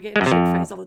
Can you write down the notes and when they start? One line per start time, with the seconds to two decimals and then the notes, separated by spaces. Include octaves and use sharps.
0.16 G#3
0.21 F#2
0.26 C3
0.31 F2